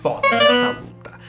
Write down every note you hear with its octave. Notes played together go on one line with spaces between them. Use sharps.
C#5
A#3
D5
B3